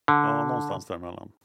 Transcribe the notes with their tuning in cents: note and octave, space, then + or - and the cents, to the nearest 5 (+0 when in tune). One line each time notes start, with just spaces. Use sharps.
D3 -5